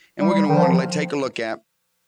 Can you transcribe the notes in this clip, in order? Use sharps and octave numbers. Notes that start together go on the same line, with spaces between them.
G3
D#3
F3